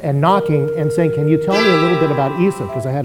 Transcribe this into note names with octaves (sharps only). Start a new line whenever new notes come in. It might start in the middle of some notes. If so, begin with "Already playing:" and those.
A#4
C4 E4 G4
E5